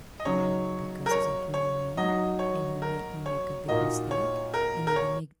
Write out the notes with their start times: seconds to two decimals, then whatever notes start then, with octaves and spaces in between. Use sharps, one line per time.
0.20 D#5
0.25 C#3 F#3 D#4 C#5
1.06 A#4
1.11 C#5
1.54 C#5
1.97 F#3 D#4 F#4 D#5
2.39 C#5
2.82 A#4
3.26 C#5
3.68 A#2 A#3 D#4 F#4 D#5
4.11 C#5
4.54 A#4
4.87 A#4
4.96 C#5